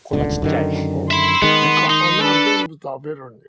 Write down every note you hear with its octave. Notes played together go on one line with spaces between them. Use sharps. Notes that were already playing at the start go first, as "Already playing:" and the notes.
D#1 C#2 D3
F#2 D3 D#3
E5 B5 C6
D#3 G#3 B3
D#4
D4 A4 B4